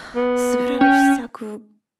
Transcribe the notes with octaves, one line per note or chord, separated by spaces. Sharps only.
B3
C#4 G5